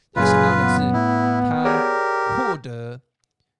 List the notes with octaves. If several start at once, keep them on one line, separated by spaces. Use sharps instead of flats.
C#2 F#2 A#2 F4 G#4 B4
B3
A2 E4
G4 G#4 A#4 C#5 D5